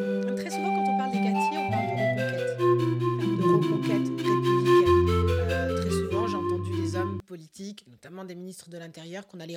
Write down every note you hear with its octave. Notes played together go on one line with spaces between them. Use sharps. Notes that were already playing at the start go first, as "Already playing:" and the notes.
Already playing: G3 B4
G5
G3 G5
A5
G5
A2
E5
B2 F5
E5
C5
B4
F4
E4
F4
G3 E4
F3
E3 F4
D3
C3 E4
E4
E4
F4
F4
F4
F2 F4
A4
B4
C5
A4
G4
G2 F4
E4
F4